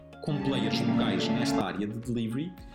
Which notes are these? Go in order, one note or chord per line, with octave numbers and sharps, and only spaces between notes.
C#3 G3 C#4 A5
F2 C#3 G3 A#3 F5
A#2 A3 D4 E5
D3 A3 C#4 F5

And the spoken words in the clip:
com players locais nesta área de delivery